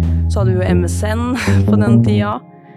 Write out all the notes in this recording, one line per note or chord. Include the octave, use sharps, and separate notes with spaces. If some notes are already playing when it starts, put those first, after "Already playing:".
Already playing: E2
A#2
G#2
G2
F2
G2
G#2
A#2
G#2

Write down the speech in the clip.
Så hadde vi jo MSN på den tida.